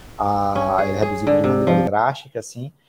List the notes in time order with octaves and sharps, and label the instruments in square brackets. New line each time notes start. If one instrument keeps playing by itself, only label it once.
[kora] C#4
G#4
G#4
D3
C3
F3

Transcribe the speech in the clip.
a, ele é reduzido de maneira drástica, assim,